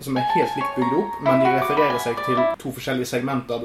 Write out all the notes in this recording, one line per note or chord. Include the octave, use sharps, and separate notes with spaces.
G#5
A5
G#5
C#5
A#5
E4
F#4
D6
B5
G#5
D5
E4